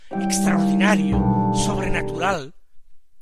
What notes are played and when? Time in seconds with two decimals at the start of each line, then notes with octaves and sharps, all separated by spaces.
0.11 G3 E4 G4 C#5 G5
0.44 D#2 A#3
1.12 B1 B2 G3 D4 A4
1.60 A#5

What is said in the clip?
extraordinario, sobrenatural,